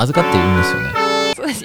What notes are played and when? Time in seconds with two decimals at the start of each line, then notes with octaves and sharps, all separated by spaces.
0.13 D3 F#3 C#4 A4
0.53 B4
0.94 C#3 G3 D4 A4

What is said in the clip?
預かっているはいんですよね、そうです。